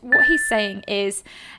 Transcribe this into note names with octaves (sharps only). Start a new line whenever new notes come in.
A6